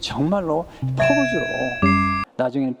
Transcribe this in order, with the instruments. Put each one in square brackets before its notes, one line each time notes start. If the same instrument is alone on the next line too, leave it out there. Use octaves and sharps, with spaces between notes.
[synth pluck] C3
[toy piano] E5 [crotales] G#6 D7 E7
[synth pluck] F#2 G3 C#4 [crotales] D6 C7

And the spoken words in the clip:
정말로 포도주로 나중에는